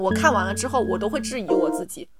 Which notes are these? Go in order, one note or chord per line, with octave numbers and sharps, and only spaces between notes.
F#2 A3 G#6
D#4 E4 A#4 C5 F5